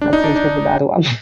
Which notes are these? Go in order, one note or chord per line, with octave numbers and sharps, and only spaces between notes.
D4
D#4
D4
D4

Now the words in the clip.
na których się wydarłam